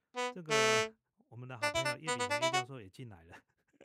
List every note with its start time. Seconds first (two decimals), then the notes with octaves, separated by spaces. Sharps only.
0.17 B3
0.51 A3
1.63 D4
1.75 E4
1.85 D4
2.08 B3
2.19 B3
2.31 D4
2.42 E4
2.53 F#4